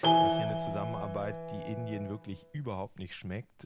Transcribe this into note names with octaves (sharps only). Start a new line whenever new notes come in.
E3 G#5 G7